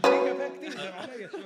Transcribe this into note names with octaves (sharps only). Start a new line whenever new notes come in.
F#3 C#4 B4